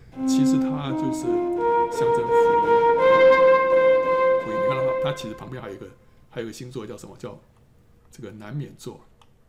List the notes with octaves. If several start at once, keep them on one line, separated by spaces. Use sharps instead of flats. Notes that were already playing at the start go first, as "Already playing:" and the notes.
C4
D#4
F4
A#4
A#4
A#4
A#4
C5
C5
C5
C5